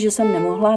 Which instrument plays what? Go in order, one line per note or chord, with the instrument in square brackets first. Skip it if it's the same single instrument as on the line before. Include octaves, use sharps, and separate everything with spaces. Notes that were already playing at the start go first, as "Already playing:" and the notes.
[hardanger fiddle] A4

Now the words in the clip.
že jsem nemohla